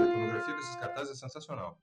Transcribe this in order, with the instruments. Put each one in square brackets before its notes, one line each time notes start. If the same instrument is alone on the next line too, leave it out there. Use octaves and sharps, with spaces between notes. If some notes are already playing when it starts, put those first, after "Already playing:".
Already playing: [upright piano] F4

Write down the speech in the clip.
A iconografia desses cartazes é sensacional.